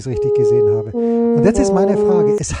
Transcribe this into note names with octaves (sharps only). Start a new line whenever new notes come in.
G#4
A#3
G3
G#3